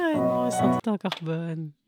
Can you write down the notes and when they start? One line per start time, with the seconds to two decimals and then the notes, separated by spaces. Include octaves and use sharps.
0.14 B2 F#3 B3 D#5
0.53 F#5
0.59 B2 F#3 B3 E5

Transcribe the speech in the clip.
Ah, non, elles sont toutes encore bonnes.